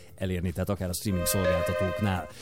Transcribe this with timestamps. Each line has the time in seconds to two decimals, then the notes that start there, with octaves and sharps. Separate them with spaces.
1.10 C5 D#5
1.45 C#5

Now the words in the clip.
elérni, tehát akár a streaming szolgáltatóknál.